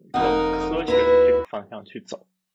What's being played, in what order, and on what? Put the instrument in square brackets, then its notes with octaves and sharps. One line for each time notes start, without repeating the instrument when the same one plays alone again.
[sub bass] F#1 [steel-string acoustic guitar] F2 F#5 [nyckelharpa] D#4 A#4
[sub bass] D#2 [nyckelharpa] E4 F#4 [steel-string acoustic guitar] B4 A#5